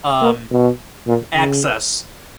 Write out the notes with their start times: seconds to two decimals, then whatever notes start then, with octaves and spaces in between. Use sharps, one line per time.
0.21 A#3
0.51 B2
1.07 A#2
1.35 C#3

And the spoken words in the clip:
um, access